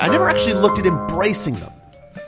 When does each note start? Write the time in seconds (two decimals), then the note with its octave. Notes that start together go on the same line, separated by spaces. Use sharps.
0.08 G#2
0.68 C6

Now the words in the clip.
I never actually looked at embracing them.